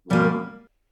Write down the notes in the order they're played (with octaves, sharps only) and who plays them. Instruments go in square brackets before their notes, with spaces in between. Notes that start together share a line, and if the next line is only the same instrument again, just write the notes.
[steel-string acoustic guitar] B2 G3 A#3